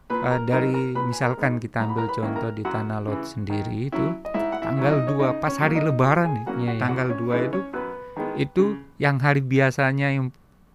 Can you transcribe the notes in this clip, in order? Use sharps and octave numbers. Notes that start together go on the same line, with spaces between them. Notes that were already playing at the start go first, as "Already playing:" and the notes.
A#2 B4 B5
A#4 A#5
F#3 B3 D#4 A#4 A#5
A#4 A#5
A#2 B4 B5
G#5
A#4 A#5
G#3 B3 D#4
G#2 A#5
B5
A#4 A#5
B4 B5
D#3 A#3 C#4 E4
A#4 A#5
F#2 F#4 F#5
C#3 E3
D#3
F#3 C#4 E4
D#5
G#2 E4 E5
F#5
E4 E5
F#3 C#4 E4
D#4 D#5
C#5
C#3 D#4 D#5
C#4 C#5
F#3 A#3
D#4 D#5
B2
G#4 G#5
F#3 A#3 C#4 F#4 F#5
F#4 F#5
E2 F#4 F#5
C#4 C#5
C#3 E3 G#3 B3 D#4 B4
C#4 C#5
F#2 B3 B4
D#3 G#3 B3
C#3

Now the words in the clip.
Uh, dari misalkan kita ambil contoh di Tanah Lot sendiri itu tanggal 2 pas hari lebaran nih. Yeah, yeah. Tanggal 2 itu itu yang hari biasanya yang